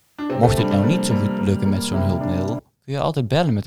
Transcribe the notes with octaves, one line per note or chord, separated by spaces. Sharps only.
D4
C3 C4
A3
G3 D4
G3
F3 A#3
G3 A#3
A#3
A#3
C3 E4
D4